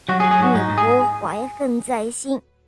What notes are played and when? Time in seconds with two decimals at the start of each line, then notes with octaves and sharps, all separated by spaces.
0.09 F#3 F#4
0.20 G#4
0.24 F#3
0.31 G#4
0.39 G#2 F#4
0.54 G#2 D#4
0.70 G#2
0.78 G#4